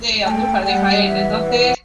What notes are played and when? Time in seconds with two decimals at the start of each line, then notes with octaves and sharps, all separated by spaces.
0.25 A3 A5
0.31 G5
0.66 G3 F#5 G5
1.07 E3 E5
1.48 F#5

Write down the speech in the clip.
de Andújar, de Jaén. Entonces,